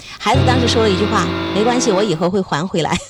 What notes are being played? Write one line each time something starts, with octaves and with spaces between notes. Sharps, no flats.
F#2 C3 C#4 E4